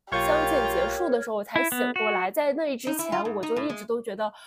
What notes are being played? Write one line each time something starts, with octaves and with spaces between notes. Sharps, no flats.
B1 A#3 F4 G4 A#4 C#5 C#6 G6
E4
B3
F#4
D#4
E4
F4
G#2
D#4
A2
G#3